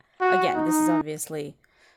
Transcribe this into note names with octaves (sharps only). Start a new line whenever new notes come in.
F#4
D#4